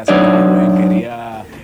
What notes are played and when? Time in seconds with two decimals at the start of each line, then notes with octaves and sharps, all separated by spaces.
0.08 F#3 D4 D#4 C#5 D5